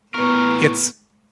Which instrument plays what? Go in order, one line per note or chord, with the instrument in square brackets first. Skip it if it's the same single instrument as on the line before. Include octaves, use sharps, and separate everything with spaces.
[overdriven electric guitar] A2 A#4 [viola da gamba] B3 [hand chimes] B4 C#6